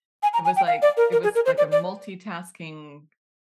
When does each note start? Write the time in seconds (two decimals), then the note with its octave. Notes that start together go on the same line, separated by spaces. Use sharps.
0.23 G#5
0.33 A#5
0.45 G#5
0.57 G5
0.67 F5
0.82 D5
0.97 A#4
1.12 A#4
1.23 G#4
1.35 A#4
1.46 C5
1.58 D5
1.72 D5